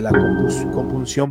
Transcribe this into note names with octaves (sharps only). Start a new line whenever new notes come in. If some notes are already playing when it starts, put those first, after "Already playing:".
C2 F#2 F#3 G#4 G6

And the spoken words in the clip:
la compunción